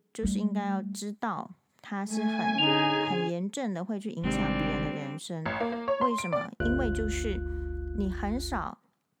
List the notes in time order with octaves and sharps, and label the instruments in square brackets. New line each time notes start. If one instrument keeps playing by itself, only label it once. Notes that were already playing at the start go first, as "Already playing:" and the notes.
[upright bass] G3 A3
[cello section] A3 [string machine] G#5
[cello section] D3 C#4 G#4 [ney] D#4 [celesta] F7
[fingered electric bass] G#1 G#2 C3 [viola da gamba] G3 C4 D4
[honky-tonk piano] A1
A#3
A#3
C#5
C6
D7
D5
[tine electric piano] G1 D2 F4 F#6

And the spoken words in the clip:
就是应该要知道，它是很很严重的，会去影响别人的人生。为什么？因为就是你很少，